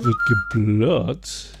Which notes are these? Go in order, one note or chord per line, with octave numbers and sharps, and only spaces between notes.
E6
D#6
F6